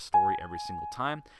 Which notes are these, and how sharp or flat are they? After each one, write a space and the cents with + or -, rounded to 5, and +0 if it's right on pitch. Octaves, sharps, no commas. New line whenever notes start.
G#5 +15